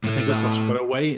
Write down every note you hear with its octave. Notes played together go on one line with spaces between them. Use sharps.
A2 A3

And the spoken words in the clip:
Jeg tenker jo Sarpsborg away.